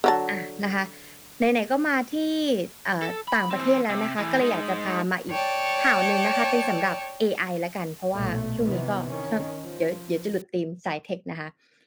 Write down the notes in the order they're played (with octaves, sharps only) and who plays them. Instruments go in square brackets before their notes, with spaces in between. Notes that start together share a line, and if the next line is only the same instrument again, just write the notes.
[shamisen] D3 F#3 A5
[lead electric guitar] A4
B5
E3 C4
C3
A2 E3
G#3 D#4
[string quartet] C#5 D5 G5 A5
[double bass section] B1 A#2 A3
C3 D#3 E3 B3
D#3 C#4
F3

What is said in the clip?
อะนะคะไหนๆก็มาที่ต่างประเทศแล้วนะคะ ก็เลยอยากจะพามาอีก ข่าวหนึ่งนะคะ เป็นสำหรับ AI แล้วกัน เพราะว่า ช่วงนี้ก็เดี๋ยวเดี๋ยวจะหลุดธีมสายเทคนะคะ